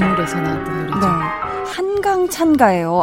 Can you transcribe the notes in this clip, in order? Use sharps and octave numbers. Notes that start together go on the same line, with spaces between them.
D#4 G#4 A4 B4 D#5
E3 C#4 G4 G5 F#6
F#3 F#4
A4 A5 A#5 D6 D#6
D#4 G#5 C6
G4 B4 F#5 E6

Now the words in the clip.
괴물에서 나왔던 노래죠. 네. 한강 찬가예요.